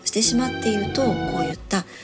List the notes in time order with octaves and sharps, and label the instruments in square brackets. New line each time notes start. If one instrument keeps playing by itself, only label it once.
[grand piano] E3 [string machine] G5
[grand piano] F#2
A3
[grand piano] F#1 [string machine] F#5
[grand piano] E3
F#2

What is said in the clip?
してしまっているとこういった